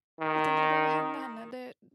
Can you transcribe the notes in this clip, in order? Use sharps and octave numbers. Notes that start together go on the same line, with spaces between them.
D#3